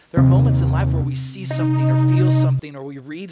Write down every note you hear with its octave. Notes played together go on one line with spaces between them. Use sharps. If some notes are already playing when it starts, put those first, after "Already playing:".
D#2 C3
D#4